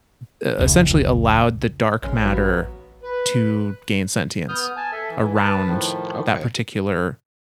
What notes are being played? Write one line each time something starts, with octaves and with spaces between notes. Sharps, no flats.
F1 C#2
A1 G#3 C#4
F#3 B3 F#4
B4
B3 D#6 F6 G6
G#5 A5
A4 E5
E3
B4 A5
A2 D#3 F3